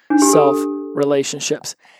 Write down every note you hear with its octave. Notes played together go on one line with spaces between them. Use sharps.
D4
G4
A4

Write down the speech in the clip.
self, relationships.